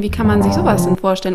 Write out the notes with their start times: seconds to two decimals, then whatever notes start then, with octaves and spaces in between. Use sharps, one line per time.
0.08 E2
0.24 G2 G#3
0.35 G#3
0.40 G2 G3
0.56 C3 F3
0.64 G3
0.71 C3 F3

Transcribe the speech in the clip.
Wie kann man sich sowas denn vorstellen?